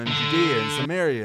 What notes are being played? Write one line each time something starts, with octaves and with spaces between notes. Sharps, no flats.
D3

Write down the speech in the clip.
and Judea and Samaria